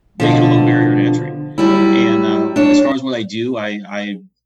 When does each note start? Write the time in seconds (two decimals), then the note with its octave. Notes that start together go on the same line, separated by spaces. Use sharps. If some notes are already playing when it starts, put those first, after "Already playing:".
0.20 B2 D3 F3
1.58 F#3 G3 E4
2.56 D4 C#5